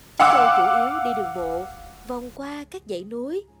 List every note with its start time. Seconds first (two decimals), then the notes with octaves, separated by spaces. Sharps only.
0.20 F5 F#5 D6 E6